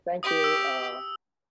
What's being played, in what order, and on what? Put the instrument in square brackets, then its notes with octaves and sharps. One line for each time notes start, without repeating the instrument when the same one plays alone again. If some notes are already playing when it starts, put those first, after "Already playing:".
[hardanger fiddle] G4 [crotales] D#6
[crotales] E6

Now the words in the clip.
thank you uh,